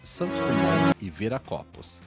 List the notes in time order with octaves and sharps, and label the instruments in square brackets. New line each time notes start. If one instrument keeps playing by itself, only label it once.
[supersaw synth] F#2 E3 C#4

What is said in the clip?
Santos Dumont e Viracopos.